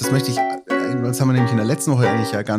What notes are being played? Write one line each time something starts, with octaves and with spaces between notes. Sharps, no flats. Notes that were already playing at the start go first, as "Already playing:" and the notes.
C#4 F#4 B4
E5 G5
C#4 F#4 B4 C#5
C#4 G4 A#4
C#4 G4 A#4 B4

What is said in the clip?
Das möchte ich, äh, das haben wir nämlich in der letzten Woche eigentlich ja gar